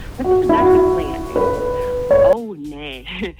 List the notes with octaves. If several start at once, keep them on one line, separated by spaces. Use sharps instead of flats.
F#4
E4
F#4
B4
C#5